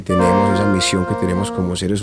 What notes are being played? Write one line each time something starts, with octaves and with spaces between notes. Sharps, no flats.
D5
A#3 C5
F4
F4
A#3
A#3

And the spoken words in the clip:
tenemos, esa misión que tenemos como seres